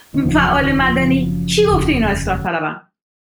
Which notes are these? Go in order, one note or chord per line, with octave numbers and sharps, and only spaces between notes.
D#3
F1 D#2 C#3 F3
F#3
D#3
F3
F#1 F#2 C#3 F3
F1 D#2 C#3